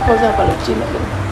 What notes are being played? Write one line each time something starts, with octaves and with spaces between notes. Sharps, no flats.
G5
A6
G5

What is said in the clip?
cosas para los chinos.